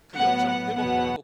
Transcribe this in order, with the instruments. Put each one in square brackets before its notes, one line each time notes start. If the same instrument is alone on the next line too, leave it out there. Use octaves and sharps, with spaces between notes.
[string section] A2 F#3 B3 F#5
F#5
E2 B2 F#3 B3 F#5